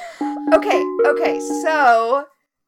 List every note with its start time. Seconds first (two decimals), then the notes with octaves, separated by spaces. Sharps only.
0.21 D4
0.47 D4
0.73 F#4
0.99 A#4
1.25 D4
1.50 D4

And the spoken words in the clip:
Okay, okay, so